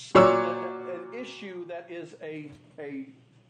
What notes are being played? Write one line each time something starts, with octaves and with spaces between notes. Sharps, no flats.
A#2 F#3 C#5 D5 E6